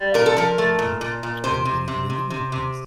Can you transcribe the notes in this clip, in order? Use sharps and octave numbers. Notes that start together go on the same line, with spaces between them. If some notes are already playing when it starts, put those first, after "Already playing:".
Already playing: G3
A#2 A#4
A4
F3 A#4
A3
A#2
A#2
A#2
C3 C5
C3
C3
C3
C3
C3